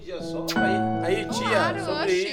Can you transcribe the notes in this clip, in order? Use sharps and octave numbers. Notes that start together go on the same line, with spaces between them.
E3
A2 F#5 F#6
E3
A2
E3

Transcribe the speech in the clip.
dias só, aí. Aí, Claro, tia, sobre oxi.